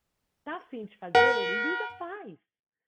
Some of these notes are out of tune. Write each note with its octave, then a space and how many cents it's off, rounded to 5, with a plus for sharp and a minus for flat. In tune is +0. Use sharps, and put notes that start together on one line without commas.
A#4 +30 F#5 -5